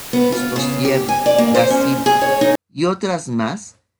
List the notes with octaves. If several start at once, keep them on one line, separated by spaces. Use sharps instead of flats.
B3
F4
C#3
G4
G#5
D5
A#3
C5
C#4
G#4
C#5
D#4